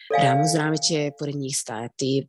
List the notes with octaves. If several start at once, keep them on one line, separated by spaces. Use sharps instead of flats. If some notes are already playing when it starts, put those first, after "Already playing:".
A4 D5 F5 G#5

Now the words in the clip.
ramo zrame će pored njih stajati